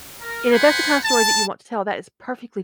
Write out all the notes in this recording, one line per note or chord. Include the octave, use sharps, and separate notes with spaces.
A#4
C5 F#5 G#5 B5
A5